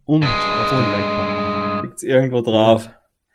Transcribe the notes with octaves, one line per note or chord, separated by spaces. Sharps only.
G2 G#3